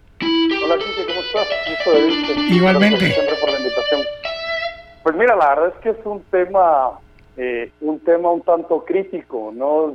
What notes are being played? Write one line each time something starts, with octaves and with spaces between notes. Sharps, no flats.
E4
G4
A4
B4
D5
E5
E5
D5
E4
D4
D4
D4
F#4
G4
B4
B4
C#5
D5
D5
E5